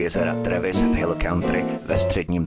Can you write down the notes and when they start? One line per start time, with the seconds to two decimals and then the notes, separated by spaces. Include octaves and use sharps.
0.14 A#2 A4
0.73 A3 A#3 D#4 E4 F#4
0.97 D#3 E5
1.41 E3 A3 A#3 C4 F#4 D5
1.89 F#2 F3 F#3 A4 E5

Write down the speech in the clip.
jezera Travis v Hill Country ve středním